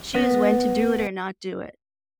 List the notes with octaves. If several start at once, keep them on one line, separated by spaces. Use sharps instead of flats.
B3 B4 A6 A#6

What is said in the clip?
choose when to do it or not do it.